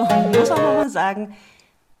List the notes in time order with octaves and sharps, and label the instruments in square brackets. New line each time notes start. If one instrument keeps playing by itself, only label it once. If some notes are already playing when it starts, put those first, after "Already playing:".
Already playing: [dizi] F5
[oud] G#3 C#4
[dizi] G#4
[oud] F3 A#3 [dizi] A#4
[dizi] C#5
[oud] C#3 [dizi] D#5